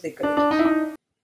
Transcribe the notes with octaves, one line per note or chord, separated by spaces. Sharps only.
D4
D4
D#4
E4
D#4